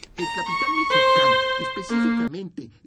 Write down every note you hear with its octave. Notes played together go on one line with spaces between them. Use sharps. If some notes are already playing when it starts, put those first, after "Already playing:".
A#5
C#6
C5
A#3